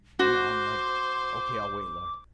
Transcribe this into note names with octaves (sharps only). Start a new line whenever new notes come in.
F#4 C5 D6